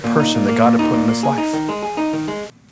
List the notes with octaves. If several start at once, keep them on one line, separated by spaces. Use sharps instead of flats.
A#2
D#4
A#2
A#3
A#2
D#4
A#2
A#3
G#4
D#4
D#3
G#3
G#4
D#4
D#3
G#3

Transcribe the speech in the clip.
person that God had put in his life.